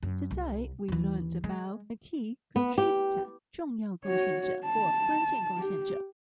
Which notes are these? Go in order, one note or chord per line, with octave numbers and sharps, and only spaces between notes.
F#2
C2
D#2 E3
G#3
B3
G4
F#4 C#5
A5
G4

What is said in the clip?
这在 we learned about a key contributor 重要贡献者或关键贡献者。